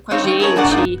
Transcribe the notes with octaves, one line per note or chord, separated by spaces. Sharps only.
C4 D#4 C#5 F5
G3
G#3 C#4 G#4 A#4 C#5
A3 A#3 D4 A#4 D5 F#5
A#3 D#4 F4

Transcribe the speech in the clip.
com a gente.